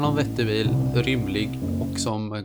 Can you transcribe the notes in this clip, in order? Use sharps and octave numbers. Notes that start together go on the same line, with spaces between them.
A1
C2
F#1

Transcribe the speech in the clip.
någon vettig bil, rymlig och som,